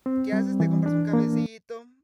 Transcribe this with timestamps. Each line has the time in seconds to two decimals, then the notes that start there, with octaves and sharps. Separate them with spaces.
0.06 C4
0.32 G3
0.60 E3
0.86 D4
1.13 A#3